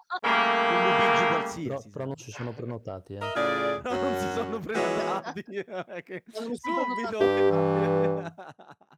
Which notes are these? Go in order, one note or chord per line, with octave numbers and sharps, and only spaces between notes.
C#3 G3 A3 A#3
A#4 D#5 E5
A2 C#3 F4 G#4 D5
F#2 C#4 F#4
E3 G#3 B3 E4 F#4 C#5
B5
G2 G4
E3